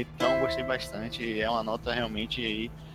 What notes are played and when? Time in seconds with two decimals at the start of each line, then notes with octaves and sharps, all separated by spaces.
0.20 E4 C5 E5